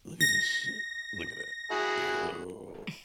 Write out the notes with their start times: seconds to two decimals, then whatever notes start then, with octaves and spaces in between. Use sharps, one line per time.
0.21 A#6
1.71 E4 F#4 G#4